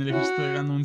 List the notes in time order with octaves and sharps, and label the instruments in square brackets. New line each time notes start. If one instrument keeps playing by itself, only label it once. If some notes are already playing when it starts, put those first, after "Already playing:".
[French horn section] C#4 E4 [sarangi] F#4